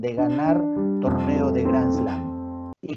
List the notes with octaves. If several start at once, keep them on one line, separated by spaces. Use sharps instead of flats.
D4
D4
G3
F2
A3
C4
C4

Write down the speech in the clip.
de ganar torneos de Grand Slam? ¿Y